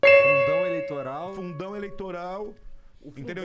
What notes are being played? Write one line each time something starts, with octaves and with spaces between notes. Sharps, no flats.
C#5 C7 E7